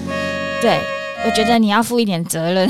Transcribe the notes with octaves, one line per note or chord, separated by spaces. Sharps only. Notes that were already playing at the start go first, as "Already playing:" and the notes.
Already playing: F2 C#3 F#3 A#3 C#4
C#5 D#5
D#2 D#3 F#3 A#3 C#4 D#5 F5